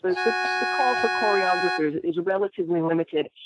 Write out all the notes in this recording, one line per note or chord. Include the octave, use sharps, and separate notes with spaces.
F#4 G#5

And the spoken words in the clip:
The, the, call for choreographers is relatively limited,